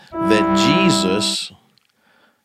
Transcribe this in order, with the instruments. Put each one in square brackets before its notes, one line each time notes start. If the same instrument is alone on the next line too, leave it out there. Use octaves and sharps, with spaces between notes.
[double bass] G3 E4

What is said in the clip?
that Jesus,